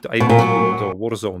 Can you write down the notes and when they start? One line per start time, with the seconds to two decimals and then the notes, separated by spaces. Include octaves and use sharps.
0.20 B2
0.29 A#2
0.38 F#3